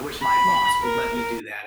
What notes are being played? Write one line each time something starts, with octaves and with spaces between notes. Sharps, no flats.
B5
A#4